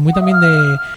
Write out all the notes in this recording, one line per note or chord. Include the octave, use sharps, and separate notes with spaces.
F#5
D#6
E5
F5
F6